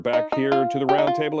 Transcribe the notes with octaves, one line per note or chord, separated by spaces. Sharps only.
D#4
D#4
F4
G4
D#4
F4